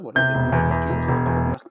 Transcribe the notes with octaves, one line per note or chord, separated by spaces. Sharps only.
C3 G6
E1
E2
E2
E1
E1
E2